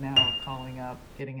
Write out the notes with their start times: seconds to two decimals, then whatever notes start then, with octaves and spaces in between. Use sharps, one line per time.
0.16 F7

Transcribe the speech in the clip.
now of calling up, getting